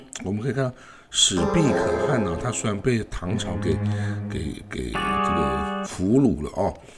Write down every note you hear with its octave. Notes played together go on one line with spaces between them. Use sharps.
G3 G#4 A4 C5
F2 A2
G#2
G3 F#4 G#4 D5